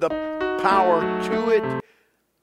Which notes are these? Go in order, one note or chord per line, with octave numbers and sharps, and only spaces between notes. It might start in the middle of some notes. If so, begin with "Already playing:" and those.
D#4
F#4
A3
F#3
A3
C3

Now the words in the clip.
the power to it,